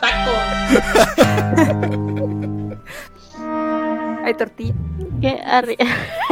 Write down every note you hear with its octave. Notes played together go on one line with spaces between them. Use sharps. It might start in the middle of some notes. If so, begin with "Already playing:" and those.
F#1 G3 E5 G5 A#5 A#6
G#2 D#3
A#3 D#4
G2 B2
D#2 F3
G#1 D#2 A#2 C4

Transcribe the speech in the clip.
tacos. Hay tortilla. Arri-